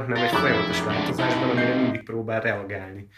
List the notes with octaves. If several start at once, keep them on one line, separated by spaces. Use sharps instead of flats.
F4 A#4 A6 F7
F1 F#2 E4 G#4 E5 D6 F#6
C#2 D4
C3 D#4 E4 A5
D#5 G6 C7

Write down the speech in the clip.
hanem egy folyamatos változásban, amire mindig próbál reagálni.